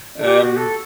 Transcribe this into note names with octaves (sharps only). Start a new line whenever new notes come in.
A4
G4
F#4
A4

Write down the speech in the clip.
Ähm,